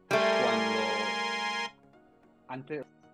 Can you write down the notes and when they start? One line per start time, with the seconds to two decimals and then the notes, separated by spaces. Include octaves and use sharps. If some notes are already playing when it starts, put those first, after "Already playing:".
0.11 G3 A3 A#4 G#5 C6